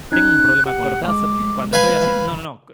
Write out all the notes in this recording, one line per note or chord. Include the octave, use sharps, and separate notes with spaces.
C#4 D#4 F#6 G#6
G4 F#5
G#3 D6
B4 F5 G#5 B5